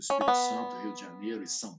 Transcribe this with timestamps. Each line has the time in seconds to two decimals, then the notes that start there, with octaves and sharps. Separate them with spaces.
0.10 C#4
0.21 C#4
0.28 B3